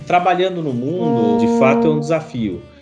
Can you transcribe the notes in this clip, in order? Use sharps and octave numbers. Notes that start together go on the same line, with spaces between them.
A#3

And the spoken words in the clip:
Trabalhando no mundo, de fato, é um desafio.